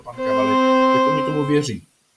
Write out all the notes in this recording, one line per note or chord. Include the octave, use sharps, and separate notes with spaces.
C4 C5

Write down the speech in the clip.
pan Kavali, tak oni tomu věří,